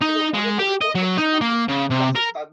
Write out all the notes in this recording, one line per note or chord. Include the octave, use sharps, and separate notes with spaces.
D#4
G#3
G4
D#5
F#3
D#4
A#3
C#3
C3
A#4